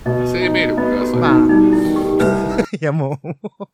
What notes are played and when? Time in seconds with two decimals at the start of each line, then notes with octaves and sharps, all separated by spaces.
0.06 B2 D#5
0.41 D#4
0.77 B3 D#5
1.01 F#4
1.13 B2
1.25 D#4
1.48 G3 D#4
1.73 E4
1.85 D#3
1.96 G4
2.20 C2 B4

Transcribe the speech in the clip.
生命力弱そううん、やまあ、いやもう、い